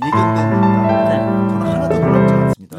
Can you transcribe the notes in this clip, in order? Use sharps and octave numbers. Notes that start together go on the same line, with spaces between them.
A5
A2 C6
A5
G3
A5
E5
A2 G5
G3
E2 E5
A4
C3 G3
C5